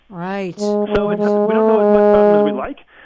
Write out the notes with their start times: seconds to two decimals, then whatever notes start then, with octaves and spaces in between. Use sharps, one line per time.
0.59 G#3
0.88 G#3
1.18 G#3
1.47 A3
1.77 G#3